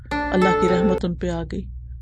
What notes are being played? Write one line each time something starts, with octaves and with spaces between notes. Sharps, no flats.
D4
A4
C3